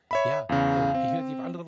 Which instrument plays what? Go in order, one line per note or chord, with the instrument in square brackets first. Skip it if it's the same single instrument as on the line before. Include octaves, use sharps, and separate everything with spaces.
[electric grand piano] C#5 E5 B5
[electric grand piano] E2 C#3 [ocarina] F5
[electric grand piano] C4